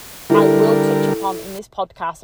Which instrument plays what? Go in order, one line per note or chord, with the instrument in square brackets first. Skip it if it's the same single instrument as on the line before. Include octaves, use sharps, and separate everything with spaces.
[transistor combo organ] D3 G3 A#4 [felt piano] E4 A4